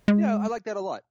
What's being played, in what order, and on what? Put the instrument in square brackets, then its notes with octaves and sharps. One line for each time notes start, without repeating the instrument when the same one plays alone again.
[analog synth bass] G#3